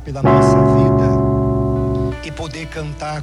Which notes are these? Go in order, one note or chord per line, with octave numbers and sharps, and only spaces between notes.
C#2 A#2 C#4 F#4 E5 C6